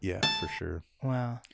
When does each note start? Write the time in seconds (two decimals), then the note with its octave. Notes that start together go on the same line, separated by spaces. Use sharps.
0.23 A5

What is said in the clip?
yeah for sure Wow.